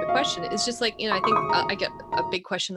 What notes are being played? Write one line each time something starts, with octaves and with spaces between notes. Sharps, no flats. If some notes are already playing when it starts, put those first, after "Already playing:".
Already playing: D#5 C#6
F5
C#6
C#6
D#6
C#6
A#5
A#5